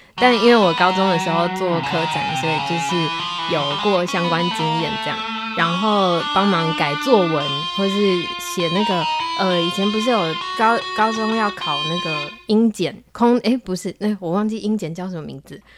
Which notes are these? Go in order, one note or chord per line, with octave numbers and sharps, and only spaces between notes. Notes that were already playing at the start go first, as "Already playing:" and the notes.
F#3
G3
A3
B3
F#3
C3
C#3
D3
D#3
C#3
C3
C3
C#3
E3
F3
E3
F3
G3
G#3
C#4
B3
B3
A3
A#3
A3
C#4
D4
F4
F4
E4
D#4
E4
D#4
E4
F4
F#4
F#4
F#4
F#4
F#4
F#4
F4